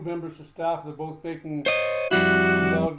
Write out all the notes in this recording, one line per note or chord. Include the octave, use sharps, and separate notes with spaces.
C5 C#5 D#5
F2 G3 E4 F#4 D6 F#6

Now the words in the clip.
members of staff they're both making two thousand